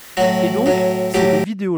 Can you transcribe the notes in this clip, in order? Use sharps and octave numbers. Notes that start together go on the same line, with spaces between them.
A2 F#3 F#4
A2 F#3
A2 F#3 G4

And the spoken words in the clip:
Et donc, c'est des vidéos